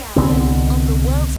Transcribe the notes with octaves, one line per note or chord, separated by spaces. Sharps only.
C2 D3 B3 C4